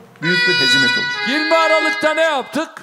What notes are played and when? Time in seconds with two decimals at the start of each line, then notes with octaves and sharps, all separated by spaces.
0.24 B4
1.16 G#4